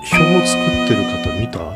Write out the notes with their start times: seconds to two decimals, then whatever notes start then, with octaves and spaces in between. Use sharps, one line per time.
0.13 F3 B3 D#5 D#6 D7 D#7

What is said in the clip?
表を作ってる方見た？